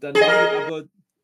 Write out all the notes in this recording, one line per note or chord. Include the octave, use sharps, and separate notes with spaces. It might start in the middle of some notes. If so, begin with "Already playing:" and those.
G#4
D#5
A#4